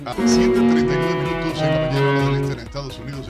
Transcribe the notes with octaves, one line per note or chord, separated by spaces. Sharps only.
F#3 A#3
A#3
E3
E3
D#3
C#3